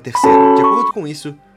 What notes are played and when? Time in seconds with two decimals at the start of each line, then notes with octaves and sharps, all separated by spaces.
0.15 B5
0.24 C#4 F#4 A4 A5
0.44 B5
0.57 B5
0.64 C#6